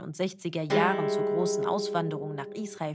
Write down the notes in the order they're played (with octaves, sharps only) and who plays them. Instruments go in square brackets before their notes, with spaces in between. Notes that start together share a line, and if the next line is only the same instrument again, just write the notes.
[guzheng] G3 G#3 E4